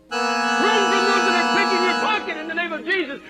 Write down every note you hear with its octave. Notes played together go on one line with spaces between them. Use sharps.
A#3 B3 G#5 E6 F#6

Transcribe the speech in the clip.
Run from those that are picking your pocket in the name of Jesus.